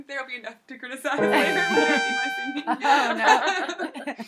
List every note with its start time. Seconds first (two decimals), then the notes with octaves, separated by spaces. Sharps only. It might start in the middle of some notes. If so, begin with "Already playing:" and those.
1.18 G#3 B4 G5
1.74 A#4 A5